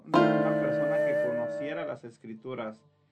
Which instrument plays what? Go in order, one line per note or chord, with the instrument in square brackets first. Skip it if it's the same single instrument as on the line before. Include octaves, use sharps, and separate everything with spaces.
[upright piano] D#3 A3 E4 [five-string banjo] F4 C5 [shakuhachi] D5